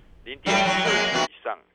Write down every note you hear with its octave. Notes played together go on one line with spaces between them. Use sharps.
A2 F#3 G3
F#3
G#3 A#3
C3 B3 F#4